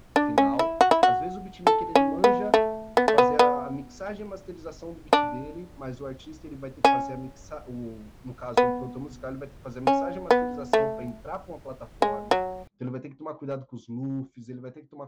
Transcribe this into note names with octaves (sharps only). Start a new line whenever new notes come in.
D4
C#4
E4
F#4
E4
F#4
A4
C#4
B3
A3
B3
A3
B3
B3
D4
C#4
B3
C#4
B3
A3
G#3
F#3